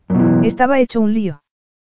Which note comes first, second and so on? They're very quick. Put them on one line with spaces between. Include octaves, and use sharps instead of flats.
F#2 B2 E3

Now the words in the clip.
Estaba hecho un lío.